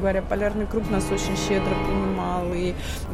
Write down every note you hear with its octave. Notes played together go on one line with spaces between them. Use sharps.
G2 C#3 D#4